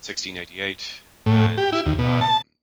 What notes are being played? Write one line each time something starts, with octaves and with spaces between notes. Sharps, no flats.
A2
G4
E4
D#2
B2
A5